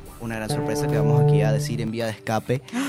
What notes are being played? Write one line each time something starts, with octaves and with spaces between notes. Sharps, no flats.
D3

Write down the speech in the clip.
una gran sorpresa que vamos aquí a decir en vía de escape.